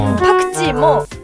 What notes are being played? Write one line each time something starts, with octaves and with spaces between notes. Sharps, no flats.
G#3
F#4
D#3
D3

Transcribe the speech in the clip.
パクチーも